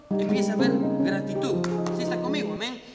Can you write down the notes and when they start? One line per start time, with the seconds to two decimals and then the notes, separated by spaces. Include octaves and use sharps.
0.11 G3 D#4
0.29 G#3
0.35 G3
0.59 C#3 C4
0.64 A#3
0.83 D#4
1.00 C#4
1.06 C#3
1.30 D#4
1.35 G4
1.53 F3
1.71 G#4
1.78 D#4
1.90 G4
2.01 D#4
2.08 F4
2.26 G#3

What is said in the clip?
empiece a haber gratitud. ¿Sí está conmigo? Amén.